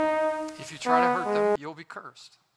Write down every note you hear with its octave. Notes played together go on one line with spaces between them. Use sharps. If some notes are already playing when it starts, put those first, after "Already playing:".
Already playing: D#4
B3
G#3